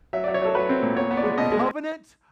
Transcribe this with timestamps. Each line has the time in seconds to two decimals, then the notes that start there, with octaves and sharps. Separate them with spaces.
0.13 F#3 E5
0.24 F#3 D5
0.34 C#5
0.42 F#3 A4
0.55 F#3 B4
0.69 C4
0.82 A#2
0.96 B3 C#5
1.11 B3
1.17 D5
1.24 G#3
1.38 B2 D#5
1.52 G#3